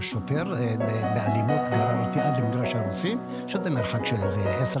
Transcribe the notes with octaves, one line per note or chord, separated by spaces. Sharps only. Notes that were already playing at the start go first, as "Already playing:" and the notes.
Already playing: F#3
B2
B2
B3
F#3 C#5 E5
B2 D#5 F#5
B2 E5 G#5
B3 D#5 F#5
F#3 D#5 F#5
B2
B2 D#5 F#5
B3
F#3 C#5 E5
B2
B2
B3
F#3 A#4 C#5
B2 B4 D#5
B2 G#4 B4
B3 A#4 C#5
F#3 B4 D#5